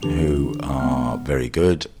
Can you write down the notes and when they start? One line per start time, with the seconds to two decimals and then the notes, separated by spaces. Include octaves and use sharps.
0.02 D3 E3 D4 G4 F7
0.80 G#3 B3 F6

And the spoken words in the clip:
who are very good.